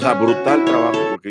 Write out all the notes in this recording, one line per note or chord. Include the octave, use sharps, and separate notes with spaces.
C#4
F#4
E4
C#5
A4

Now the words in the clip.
sea, brutal trabajo, porque